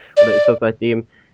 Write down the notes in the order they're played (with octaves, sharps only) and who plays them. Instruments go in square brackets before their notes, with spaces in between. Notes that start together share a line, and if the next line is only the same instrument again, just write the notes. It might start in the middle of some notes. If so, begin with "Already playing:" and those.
[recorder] D5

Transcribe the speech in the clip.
oder ist er seitdem